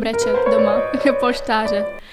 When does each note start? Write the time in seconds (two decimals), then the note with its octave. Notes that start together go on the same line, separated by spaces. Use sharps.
0.13 A#4
0.22 B4
0.34 C5
0.46 C#5
0.58 D5
0.70 D#5
1.65 D5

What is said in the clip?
brečet doma jako polštáře.